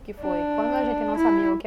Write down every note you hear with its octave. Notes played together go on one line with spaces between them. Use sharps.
D4
E4